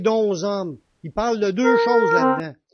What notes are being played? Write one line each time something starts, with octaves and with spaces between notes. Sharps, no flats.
A#4
C4